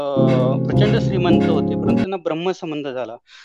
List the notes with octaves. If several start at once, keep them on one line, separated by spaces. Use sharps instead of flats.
C3 E3 A3 C#4 F#4
C#2 C3 E3 G#3
G#2 F3 G#3 C#4
A#2 G3 A#3 C#4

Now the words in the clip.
प्रचंड श्रीमंत होते, परंतु त्यांना ब्रह्मसंबंध झाला.